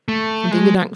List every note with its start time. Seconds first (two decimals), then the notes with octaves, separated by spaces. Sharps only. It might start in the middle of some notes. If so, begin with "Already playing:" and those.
0.08 A3
0.51 G#3